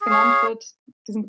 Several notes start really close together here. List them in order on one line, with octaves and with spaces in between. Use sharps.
G#4 F5 C#5